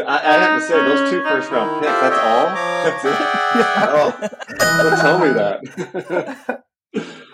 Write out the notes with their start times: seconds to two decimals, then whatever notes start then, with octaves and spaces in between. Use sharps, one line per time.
0.25 D#4
0.73 C#4
1.25 D#4
1.50 D#3 E4
1.85 F4 G4 A4 C5 D5 E5
2.11 C#5 D#5 E5 G5
2.55 F3 C#5 A#5 D6
3.04 G#4 D5 E5 F#5 G5
4.60 E3 D#5 F#6